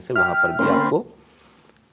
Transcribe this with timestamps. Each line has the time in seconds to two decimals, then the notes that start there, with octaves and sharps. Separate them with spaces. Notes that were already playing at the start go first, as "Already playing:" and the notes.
0.16 E5 G5 F6
0.59 D3 A#3 C4 C#4 B5 C6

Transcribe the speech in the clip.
से वहाँ पर भी आपको